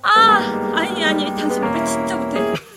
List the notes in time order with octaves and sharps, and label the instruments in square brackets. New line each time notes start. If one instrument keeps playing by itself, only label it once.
[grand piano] G2 D#3 G3 G#3 B3
G3 A#3
G3
G#3
G#3
G#3
A#3
G#3
G3
G#3
G3
G#3
G#3 B3
E2 B2 G3 A#3 C#4
C#4 E4
C#4 E4
E4 G#4